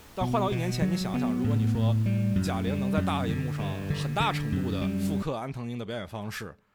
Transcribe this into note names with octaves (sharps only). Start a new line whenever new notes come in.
B2
B2
F#3
B3
A2
A2
G3
F#2
G3
F#2
D3
G2
D3
D3
F#2
G3